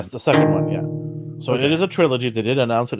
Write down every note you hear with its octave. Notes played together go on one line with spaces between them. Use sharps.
A#2 D3 D#3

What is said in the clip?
Yes, the second one. Yeah. So Okay. it is a trilogy. They did announce it.